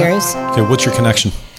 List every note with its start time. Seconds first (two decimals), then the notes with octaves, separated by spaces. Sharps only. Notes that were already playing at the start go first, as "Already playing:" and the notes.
Already playing: F3
0.09 C5
0.33 C3 C4
0.57 C5
0.70 G2
0.81 C4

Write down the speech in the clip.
years. Okay, what's your connection?